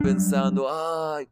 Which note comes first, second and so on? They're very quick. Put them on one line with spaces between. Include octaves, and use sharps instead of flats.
D4 F#3 G3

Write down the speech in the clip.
pensando, ay,